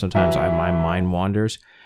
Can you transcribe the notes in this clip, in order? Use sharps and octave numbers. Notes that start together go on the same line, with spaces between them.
E3 F#3 E5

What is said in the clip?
sometimes I my mind wanders,